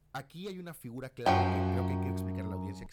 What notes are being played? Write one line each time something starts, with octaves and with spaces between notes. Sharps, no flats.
F#2 F3 F#4 G5